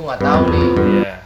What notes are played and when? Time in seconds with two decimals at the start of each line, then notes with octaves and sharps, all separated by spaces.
0.20 G2 B3
0.34 F2 F3
0.48 E2
0.58 F2 F3
0.77 G2 B3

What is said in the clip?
nggak tahu nih, iya